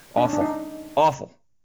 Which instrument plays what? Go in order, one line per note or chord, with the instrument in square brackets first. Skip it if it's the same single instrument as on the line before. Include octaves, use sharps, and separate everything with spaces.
[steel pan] D4
C#4
D4
D#4